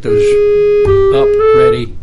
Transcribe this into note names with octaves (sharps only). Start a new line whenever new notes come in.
G#4
G4
G#4
A4